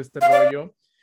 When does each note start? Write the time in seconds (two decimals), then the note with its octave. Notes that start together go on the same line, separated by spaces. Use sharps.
0.21 F5
0.32 D5